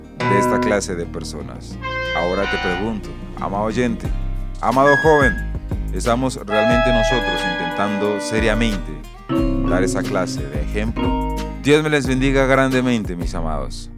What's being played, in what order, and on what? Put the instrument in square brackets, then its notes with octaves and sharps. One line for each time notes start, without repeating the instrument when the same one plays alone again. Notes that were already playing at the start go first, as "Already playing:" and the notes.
[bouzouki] B2
[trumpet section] C5 C6
C4 B4 D5 F#5 G5 A#5
[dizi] G#6
[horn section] E5 [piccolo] G#5
[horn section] D4 B4
[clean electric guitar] C3 C4 C#5 [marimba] E4
[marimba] A2 C#4 F#4
[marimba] C4 [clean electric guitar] D#4 A#4